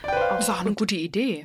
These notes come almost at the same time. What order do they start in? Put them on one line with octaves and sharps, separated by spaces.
D5 G5 B4 C5 F5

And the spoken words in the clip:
Auch, Das ist auch eine gute Idee.